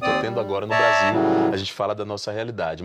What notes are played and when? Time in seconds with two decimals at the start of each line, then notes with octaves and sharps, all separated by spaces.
0.02 D#2 C4 D5 D#6
0.25 G3
0.71 C#5 D5 E5 A5 A#5
1.11 A2 C#3 E3 F#3 G3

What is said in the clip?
Estou tendo agora no Brasil. A gente fala da nossa realidade.